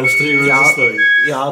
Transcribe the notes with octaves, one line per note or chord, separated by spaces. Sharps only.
C#7
G#6